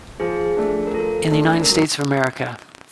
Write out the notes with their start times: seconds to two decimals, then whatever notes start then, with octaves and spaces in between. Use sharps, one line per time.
0.20 F3 G#4
0.57 A3 D4
0.87 A#4
0.94 F3 A4
1.31 A3 D4
1.62 A#4
1.70 F#3